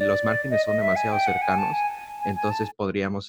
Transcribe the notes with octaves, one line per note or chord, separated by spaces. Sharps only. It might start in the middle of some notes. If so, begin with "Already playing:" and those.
Already playing: D5
D#5
D#5
E5
G#5
G5
F#5
G#5
A5
G#5
G#5
G#5
A5